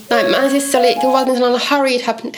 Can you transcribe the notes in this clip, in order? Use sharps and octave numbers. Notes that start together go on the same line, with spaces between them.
C#5
F5
G#5